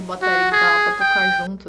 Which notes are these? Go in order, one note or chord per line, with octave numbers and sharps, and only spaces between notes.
F#4
G#4
G5